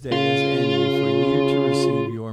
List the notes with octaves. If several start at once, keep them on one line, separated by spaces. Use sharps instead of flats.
C#3 F4